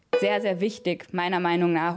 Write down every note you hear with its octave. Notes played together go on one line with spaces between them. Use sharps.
B4